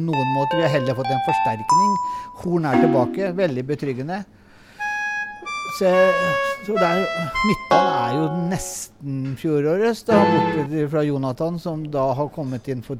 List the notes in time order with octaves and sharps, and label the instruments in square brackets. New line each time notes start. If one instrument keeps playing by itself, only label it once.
[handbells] A5
C5
G5
A5
[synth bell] B5
[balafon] B3 C#4 E4 F#4 F5
[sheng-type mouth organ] G#5
D6
C#5
E5
C6
[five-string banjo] C#4 F#4 C5
[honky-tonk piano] G#2 E3 F3 [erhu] A4